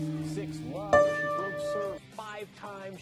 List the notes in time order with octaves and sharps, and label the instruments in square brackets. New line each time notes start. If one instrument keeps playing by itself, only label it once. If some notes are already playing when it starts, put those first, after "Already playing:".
Already playing: [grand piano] D#3 D4
[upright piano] D5